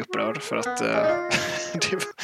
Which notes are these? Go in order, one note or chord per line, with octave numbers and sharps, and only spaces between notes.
F#4
G#4
A#4
B3 B4
D#5
G#3 D5
D#4
F4
D#5
G#4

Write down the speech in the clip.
upprörd för att uh, det är